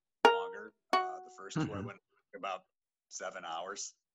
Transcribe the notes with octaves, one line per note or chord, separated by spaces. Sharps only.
A#4
F#4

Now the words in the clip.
longer. Uh, the 1st mm-hmm. tour went about seven hours,